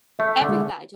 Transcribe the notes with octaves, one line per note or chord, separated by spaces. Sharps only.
A3 E5
D3
G#3